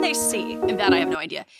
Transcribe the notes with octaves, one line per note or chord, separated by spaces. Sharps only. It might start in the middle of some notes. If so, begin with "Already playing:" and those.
Already playing: A#3 D#4
F#4
C#4 F#4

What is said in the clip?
they see? That I have no idea.